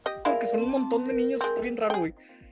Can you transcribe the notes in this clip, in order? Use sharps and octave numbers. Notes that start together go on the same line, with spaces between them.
G4 D#5
G#3 E4 F4 A#4 D5 F5
C4 A5
A#4
G#3 C4
G#4 G5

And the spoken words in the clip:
porque son un montón de niños está bien raro, güey.